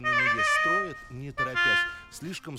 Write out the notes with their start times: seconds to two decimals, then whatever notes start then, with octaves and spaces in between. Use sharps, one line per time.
0.05 D#5
0.12 D5
0.19 C5
0.26 D5
0.38 D#5
0.47 D5
0.56 D#5
1.38 D5
1.55 F4